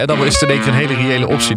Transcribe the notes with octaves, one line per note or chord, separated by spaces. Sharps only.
A2 G3
C#5
A2
C3
A#2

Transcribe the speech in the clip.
En dan is het in één keer een hele reële optie.